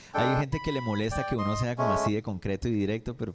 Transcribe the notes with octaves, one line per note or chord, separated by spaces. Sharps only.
G#3 D4 A4 G5
B5
D5 G5
D#5 C6
G#3 A3 C#4